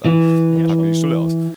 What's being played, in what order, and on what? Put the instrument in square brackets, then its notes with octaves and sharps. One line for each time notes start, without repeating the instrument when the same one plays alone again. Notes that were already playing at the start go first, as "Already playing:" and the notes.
[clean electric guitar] E3